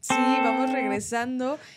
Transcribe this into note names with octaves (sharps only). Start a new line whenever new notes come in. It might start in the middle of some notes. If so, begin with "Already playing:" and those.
C4 A4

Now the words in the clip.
Sí, vamos regresando.